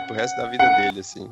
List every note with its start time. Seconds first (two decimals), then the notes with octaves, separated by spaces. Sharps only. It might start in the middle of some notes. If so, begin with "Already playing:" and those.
Already playing: F#5
0.59 F#5